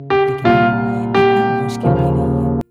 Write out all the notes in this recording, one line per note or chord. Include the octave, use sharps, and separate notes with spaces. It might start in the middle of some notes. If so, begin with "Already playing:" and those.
Already playing: C#3
G4
C2 A#2 G3 F4
G4
D#2 C#3 F3 A#3